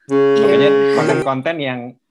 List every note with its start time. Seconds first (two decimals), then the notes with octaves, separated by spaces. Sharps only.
0.10 C#3
0.99 D#3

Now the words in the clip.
iya, pokoknya konten-konten yang